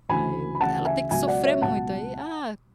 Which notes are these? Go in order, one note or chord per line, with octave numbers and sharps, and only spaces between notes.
D2 C#3 E3 G#5 B5
B5
D2 C#3 E3 F#5 A5
E5 G#5
C#2 B2 F#3 E5 G#5
D5 F#5
C#5 E5
C#2 B2 F#3 F#5 A5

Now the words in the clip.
Aí ela tem que sofrer muito. Aí, ah,